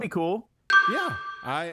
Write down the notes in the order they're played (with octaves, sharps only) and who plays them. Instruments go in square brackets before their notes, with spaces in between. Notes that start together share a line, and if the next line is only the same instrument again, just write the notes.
[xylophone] D6 G6